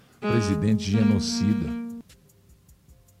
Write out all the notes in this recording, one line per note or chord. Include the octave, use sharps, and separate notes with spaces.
G#3
A#3
A#3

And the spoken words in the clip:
presidente genocida.